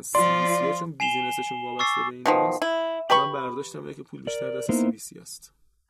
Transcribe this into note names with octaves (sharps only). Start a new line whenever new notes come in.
F3 F4 D5 C6
G#5 C7 E7 F7 G7
C#6 D6 E6 A6 C7
B2 D#3 F3
E4
G4 B4 B5 C#6
A#4 D5
A#3 B3 D#4 E4 A#4 C5